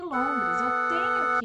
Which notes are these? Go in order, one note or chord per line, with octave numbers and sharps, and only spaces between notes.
B3 A4 F#5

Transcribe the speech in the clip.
Londres, eu tenho que